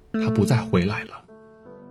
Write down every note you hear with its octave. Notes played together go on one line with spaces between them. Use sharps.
A3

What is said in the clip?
他不再回来了。